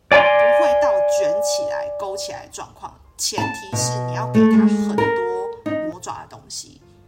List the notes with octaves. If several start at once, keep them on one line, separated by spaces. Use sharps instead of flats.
D5 G#5 A#5 C6 D6
A5
B2
A3
G#3
A#4
D#4